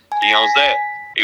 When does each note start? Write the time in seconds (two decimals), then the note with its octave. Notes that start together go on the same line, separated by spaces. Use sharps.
0.12 G#5
0.22 A#6
0.33 B6
0.44 G#5
0.54 B6